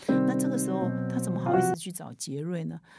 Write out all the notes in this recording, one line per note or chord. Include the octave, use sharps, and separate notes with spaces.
C3 D#3 G3 C4
B2 F#3
F4
C3 F3 F#4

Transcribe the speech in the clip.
那这个时候他怎么好意思去找杰瑞呢？